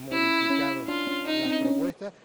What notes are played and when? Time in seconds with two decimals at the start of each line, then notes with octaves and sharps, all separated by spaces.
0.12 C#4 E4
0.50 C#4
0.87 D4 F4
1.07 C#4
1.26 D#4
1.45 C4
1.65 C#4